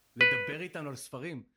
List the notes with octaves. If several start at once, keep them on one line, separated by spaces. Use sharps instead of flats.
B4